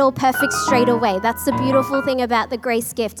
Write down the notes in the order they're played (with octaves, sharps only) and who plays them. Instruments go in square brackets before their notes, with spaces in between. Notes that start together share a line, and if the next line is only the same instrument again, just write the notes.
[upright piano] F#6
F6
D#6
[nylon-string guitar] B2 G#3 D#4 [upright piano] B5
[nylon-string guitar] A#2 F#3 A#3 D#4 [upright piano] B5
[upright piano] D6
F6